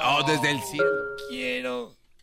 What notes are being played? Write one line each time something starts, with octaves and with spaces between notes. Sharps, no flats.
A#5
G#4 C#5 F6